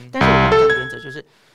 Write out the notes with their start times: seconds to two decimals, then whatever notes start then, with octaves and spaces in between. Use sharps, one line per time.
0.21 C2
0.52 A4
0.70 G#6